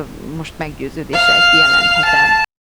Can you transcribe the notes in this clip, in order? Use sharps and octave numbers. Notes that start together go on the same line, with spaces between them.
F5
A5